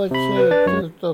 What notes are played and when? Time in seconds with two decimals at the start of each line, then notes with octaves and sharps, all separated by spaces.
0.11 C3 B5
0.37 B4
0.51 D4 A6
0.66 F#2 C#5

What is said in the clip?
వచ్చే వ్యక్తులతో